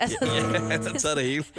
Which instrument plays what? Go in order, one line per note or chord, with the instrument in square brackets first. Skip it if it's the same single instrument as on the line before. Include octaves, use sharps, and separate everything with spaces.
[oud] D#3
A2
F#3